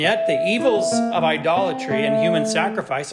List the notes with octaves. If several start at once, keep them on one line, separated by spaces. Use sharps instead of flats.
E5
E4
E2
A#3
D#2
C4
A3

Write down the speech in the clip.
yet, the evils of idolatry and human sacrifice